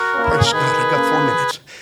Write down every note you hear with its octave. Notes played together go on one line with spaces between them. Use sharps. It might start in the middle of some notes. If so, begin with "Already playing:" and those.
Already playing: F#4 A#4
A#3 C#4
E4
F#4
G#4
A#4
D#3 G#4 B4
A#3 C#4